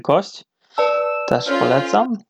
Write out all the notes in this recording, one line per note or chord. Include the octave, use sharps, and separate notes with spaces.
B4 D5 A5 E6
C#4 F4 A4 C5 F6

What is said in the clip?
Kość. Też polecam,